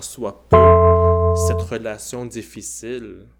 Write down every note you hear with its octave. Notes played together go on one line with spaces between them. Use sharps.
F2 A4 E5 C6